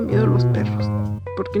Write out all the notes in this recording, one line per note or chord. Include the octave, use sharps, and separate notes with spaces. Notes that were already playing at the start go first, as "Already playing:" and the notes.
B2
G#2